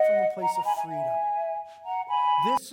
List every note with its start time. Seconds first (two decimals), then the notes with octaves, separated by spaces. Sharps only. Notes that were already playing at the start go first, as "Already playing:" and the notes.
Already playing: D#5 F#5
0.41 F#5 A#5
0.53 A#5
0.64 G#5 B5
0.76 E5 G#5
0.88 E5 G#5
1.84 F#5 A#5
2.08 G#5 B5